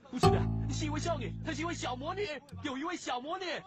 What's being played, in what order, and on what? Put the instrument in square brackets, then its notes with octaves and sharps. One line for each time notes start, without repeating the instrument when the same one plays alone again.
[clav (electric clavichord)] A1 [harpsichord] F#4 G4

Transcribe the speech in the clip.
不是的，是一位少女，她是一位小魔女，有一位小魔女，